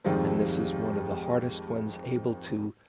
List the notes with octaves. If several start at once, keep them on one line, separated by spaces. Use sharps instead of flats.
G#1 F2 D#3 F3 G3 G#3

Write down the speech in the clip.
and this is one of the hardest ones, able to